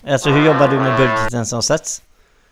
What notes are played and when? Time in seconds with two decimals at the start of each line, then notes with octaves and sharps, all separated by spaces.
0.23 C#2 G#2 B2 D3 F3
0.75 A2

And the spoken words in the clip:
Alltså hur jobbar du med budgeten som sätts?